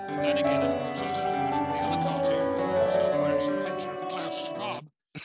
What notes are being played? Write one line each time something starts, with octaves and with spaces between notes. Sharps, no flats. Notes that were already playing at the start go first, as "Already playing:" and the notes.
Already playing: G3 G5
D3
D5
C#4
C#3 E5
B3
C#3
G3 F#5
G3
G5
C#3
D4 A5
B3 A5
G5
E3
C#4 C#5
A2
B4
C#4
F#3 C#5
A3 E5
D5
F#3
D3 C#5
D3
G3
F#4
F#4
F#4
E4
E4
B2